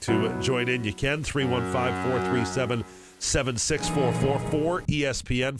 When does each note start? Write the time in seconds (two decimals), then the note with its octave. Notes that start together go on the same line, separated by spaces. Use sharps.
0.08 B2 F#3 B3 E4
1.39 F#2
3.77 A#2 D3 E3 F#3 D#4 G#4